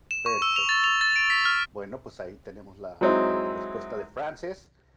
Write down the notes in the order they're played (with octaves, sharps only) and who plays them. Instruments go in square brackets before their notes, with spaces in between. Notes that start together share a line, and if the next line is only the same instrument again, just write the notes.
[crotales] E7
C#6
E6
F7
A6
F7
A6
D7
B6
F6
[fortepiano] F#3 G#3 C4 D#4 E4